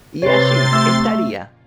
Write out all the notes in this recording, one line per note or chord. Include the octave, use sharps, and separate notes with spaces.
C3 B4 C#5 C6 A6
A3 E6